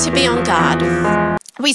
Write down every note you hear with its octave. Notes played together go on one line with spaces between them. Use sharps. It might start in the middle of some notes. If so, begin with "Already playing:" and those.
Already playing: E2
F3
F3
E2
F3
G#3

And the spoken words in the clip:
to be on guard we